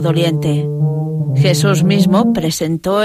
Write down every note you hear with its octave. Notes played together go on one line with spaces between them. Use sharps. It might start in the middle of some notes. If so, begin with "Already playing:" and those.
Already playing: D3
D#3
D3
C3
D3
D#3
F3
G3
A#3